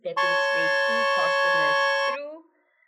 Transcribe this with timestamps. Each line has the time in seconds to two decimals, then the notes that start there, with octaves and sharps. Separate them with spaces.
0.17 C#5 A5 C6 C#6